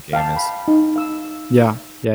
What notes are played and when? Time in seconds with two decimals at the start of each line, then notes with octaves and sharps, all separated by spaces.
0.13 F5 G5 A5
0.37 B5
0.68 D#4
0.96 F5 E6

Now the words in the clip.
game is. Yeah, yeah,